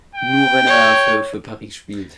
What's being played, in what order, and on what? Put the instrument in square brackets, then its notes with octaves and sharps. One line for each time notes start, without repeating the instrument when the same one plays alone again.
[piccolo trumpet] G5
[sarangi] C#5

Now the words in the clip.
nur, wenn er für, für Paris spielt.